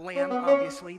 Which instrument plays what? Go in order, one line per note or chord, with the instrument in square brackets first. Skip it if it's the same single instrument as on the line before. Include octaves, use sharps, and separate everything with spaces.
[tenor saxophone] C#4
B3
C#4